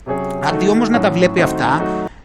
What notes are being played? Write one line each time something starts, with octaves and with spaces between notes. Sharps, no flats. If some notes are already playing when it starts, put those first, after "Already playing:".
C3 F#3 C#4 G#4 C#5
D#3 A3 D#4 F#4 A4
A2 F#3 C#4 F#4
D#3 A3 C4 D#4 F#4
F#3 A3 D#4 F#4